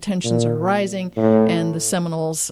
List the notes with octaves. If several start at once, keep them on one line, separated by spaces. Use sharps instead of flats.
A#2
A2